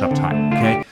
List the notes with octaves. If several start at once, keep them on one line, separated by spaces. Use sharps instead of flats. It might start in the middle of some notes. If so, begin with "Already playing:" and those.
Already playing: C4
D3
A3
D3 F4
G4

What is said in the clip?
up time. Okay.